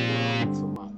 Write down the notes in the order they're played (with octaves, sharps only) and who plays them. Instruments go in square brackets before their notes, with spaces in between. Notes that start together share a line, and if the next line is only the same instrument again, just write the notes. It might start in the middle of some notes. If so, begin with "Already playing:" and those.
Already playing: [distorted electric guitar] A#2 [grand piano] F3 C4 G4
[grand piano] G2 D3 G3 C4